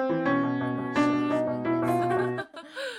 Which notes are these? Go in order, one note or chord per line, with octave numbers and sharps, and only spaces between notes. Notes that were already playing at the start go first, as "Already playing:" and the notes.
Already playing: C4
E3
B2 C#4
B2
B2
B2
B2 D4
B2
B2 D#4
B2
B2 E4
B2
F4
B2
F#4
B2